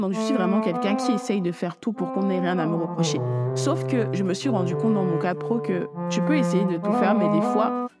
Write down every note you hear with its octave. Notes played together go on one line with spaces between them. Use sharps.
A3
B3
C4
B3
C4
B3
G#3
F3
F3
E3
D3
B2
C3
C3
D3
D3
F3
G#3
B3
G#3
G#3
B3